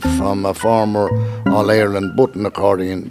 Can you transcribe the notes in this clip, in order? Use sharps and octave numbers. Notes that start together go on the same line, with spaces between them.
D#2 C4 A5 F6
A#5 B5 F#6
A2 B4 A#5
G3 C#4 F5 B5 F6
F5
F6